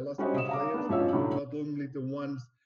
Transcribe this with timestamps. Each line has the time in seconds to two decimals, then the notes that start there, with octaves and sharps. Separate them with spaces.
0.18 G3 C#4 F#4 C5 C#5 D#5
0.34 C#3 C#5 D#6 E7
0.49 F5 A#5 D6
0.74 B3 D4
0.89 F#2 F3 D#4 C#5 F5 E6
1.13 A2 D3 F#3 A3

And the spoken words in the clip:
lost key players, not only the ones